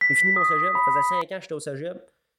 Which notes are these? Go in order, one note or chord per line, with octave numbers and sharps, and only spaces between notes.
B6
D#6
B5